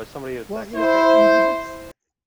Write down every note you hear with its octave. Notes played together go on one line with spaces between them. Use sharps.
E4 C5